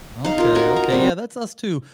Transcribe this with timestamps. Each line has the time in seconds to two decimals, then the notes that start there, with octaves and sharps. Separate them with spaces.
0.24 D#4 F5
0.38 F4 A#4
0.55 D#4 F#4 A#4
0.76 A#5
0.90 C3 G3 C4